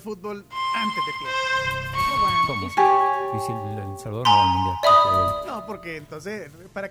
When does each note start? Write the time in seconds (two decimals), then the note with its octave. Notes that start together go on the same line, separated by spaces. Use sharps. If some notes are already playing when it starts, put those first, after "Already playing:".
0.53 C6
1.26 C5
1.95 C#6
2.77 G4 C#5 G#5 A5
4.25 G#5 A#5 C6
4.83 D5 E5 B5 D#6